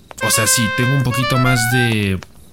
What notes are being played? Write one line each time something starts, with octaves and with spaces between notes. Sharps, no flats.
C5
C#5
C5
C#5
D5
E5
F5
F#5
G5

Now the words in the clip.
o sea, sí, tengo un poquito más de,